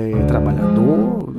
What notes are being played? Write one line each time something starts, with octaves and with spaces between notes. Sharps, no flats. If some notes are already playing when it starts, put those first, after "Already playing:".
D2 D3
F3 G#3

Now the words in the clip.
é trabalhador,